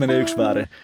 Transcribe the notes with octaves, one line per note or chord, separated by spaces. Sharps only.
E4
C#4